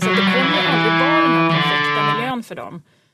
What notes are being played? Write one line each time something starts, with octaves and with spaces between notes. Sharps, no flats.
F#3
G3
F#3
E3
F#3
E3
E3
D3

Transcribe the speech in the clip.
Så att det kommer ju aldrig vara den här perfekta miljön för dem